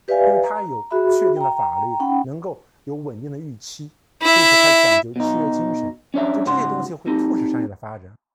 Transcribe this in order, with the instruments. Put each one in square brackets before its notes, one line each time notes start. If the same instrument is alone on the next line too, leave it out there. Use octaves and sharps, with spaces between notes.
[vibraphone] G4 B4 D5 E5 F5 G#5
A#5
F#4 G#4 E5 B5
G5 A#5
C#4 D#4 F#5 G5 B5
[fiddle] E4 E5
[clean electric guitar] B2 D#4
C#4 D4 C#5 E5
G#2 C#3 F#4 C6
C4 D#4 G4